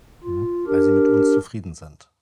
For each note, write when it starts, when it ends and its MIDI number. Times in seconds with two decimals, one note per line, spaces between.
0.24 0.65 65
0.67 1.37 62
0.67 1.37 67
0.67 1.37 70